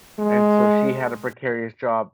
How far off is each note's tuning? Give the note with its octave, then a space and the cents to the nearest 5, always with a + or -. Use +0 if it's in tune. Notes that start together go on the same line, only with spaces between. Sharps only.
G#3 +10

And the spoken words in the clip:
and so she had a precarious job.